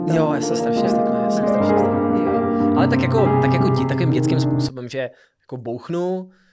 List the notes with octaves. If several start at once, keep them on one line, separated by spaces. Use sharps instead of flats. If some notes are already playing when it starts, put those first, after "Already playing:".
Already playing: D3 D#3 F3
A#3
D3
A#3
A#3
G#3 F4
G4
G#3 F4
G#3
G#3
G#3 D5
C5
G2 A#4
G#4
A#3 G4
G2
G2
A#3 G4
G2
G2
C3
C4
C3
G4
G3 G#4
C3
G3
C3
C3
D#3
C3
D4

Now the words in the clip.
to- jo, já jsem to- strašně že- steklej, já ne. jsem strašně steklej. Jo. Ale tak jako, tak jako dě, takovým dětským způsobem, že jako bouchnu